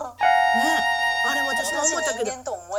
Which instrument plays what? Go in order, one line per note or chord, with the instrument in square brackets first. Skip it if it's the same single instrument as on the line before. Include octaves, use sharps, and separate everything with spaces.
[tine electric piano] F5 F#5 G#5 [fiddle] A#5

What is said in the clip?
ね。えあれ私も思ったけど。